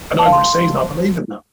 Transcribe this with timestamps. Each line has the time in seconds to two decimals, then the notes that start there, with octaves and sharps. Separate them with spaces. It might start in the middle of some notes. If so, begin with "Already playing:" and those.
0.19 A5
0.26 F5
0.32 C6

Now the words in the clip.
And over a season, I believe in that.